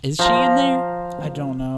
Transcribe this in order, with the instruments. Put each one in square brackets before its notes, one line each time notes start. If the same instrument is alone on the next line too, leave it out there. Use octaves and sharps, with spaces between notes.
[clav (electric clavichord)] F3 C5 F5 A#5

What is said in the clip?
Is she in there? I don't know.